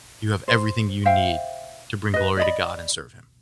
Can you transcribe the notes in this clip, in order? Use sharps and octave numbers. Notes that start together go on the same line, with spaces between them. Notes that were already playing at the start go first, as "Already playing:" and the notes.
C5
C5 E5 F5 G5
B4 D#5
D5 D#5 B5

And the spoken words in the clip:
you have everything you need to bring glory to god and serve him?